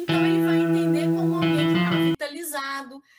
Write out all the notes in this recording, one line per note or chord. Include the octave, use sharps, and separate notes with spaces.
E3
E3
E3
F3
E3